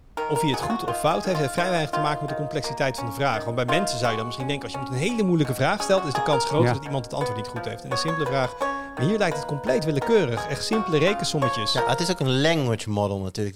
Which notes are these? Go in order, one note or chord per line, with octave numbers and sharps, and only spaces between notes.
D#3 A#4
A#4
F#3 G#4
F4
F#4
D#3 F4
G#4
D#3
F4
D#3 F4
D#3 F4
D#3
A#3
C#4
D#3
D#3 F4
G#3 F#4
C#4
C#4
C#4
B2
C#4 G#4
F#4
A#3 G#4
A#4
C#4
B2
B3 B4
F3
B3 C#5
C#5
F3 B4
B4
C#4 C#5
D#3
A#3 B4
D#3
B3 A#4
G#3 G#4
F3 F#4
C#3 F4
F3 C#5
F3 A#4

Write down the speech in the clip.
of hij het goed of fout heeft, heeft vrij weinig te maken met de complexiteit van de vraag. Want bij mensen zou je dan misschien denken, als je moet een hele moeilijke vraag stelt, is de kans groter Ja. dat iemand het antwoord niet goed heeft. En een simpele vraag. Maar hier lijkt het compleet willekeurig. Echt simpele rekensommetjes. Ja, het is ook een language model natuurlijk.